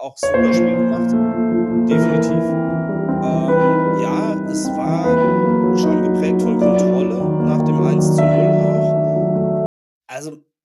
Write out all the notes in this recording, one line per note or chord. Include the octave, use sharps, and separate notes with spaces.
C#5
A#2 C5
F3
A#2
A#2
A3
A#2
F3
A#2
E3 A#4
E3
E3
C4
E3
G3
C4
E3
C4 B4
D#4
G3
D#4
D#4
D#4
C4
E3
A#3 B4
F#3
A#3
F#3
D#4
F#3
F#3
A#3
F#3 D5
F#3
F#3
D#3
A#3
D#3
F#3
D#3
D4 E5
F#3
A3
A3
D4
F#3
A3